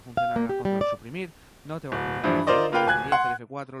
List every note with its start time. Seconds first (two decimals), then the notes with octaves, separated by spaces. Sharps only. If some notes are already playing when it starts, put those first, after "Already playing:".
0.17 F5
0.36 A#3
0.49 G4
0.65 G3
0.81 D5
1.92 D1
2.24 G2 E3 F3 G3
2.47 F4 A#4 C5 D5 D#5
2.72 A#3 F4 B4 F5 G5
2.86 D1 G#5 F#6 G#6
3.12 F#5 C6